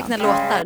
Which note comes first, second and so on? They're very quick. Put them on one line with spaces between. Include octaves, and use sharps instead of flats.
G3 C#3 G#3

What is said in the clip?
räknar låtar.